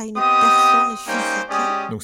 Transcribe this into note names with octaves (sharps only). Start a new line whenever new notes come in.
B3 C4 G4 D#5 D#6
G3 A#3 C#4 D#4 C5 G5
G#3 C#4 G4 D5 D#6